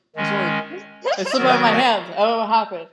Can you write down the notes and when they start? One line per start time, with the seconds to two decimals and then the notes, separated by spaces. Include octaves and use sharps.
0.16 D#3 G#3 C#4
1.36 D#3 F#3 B3 F#4 A#4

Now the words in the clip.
I'm sorry. It slipped out of my hand. I don't know what happened.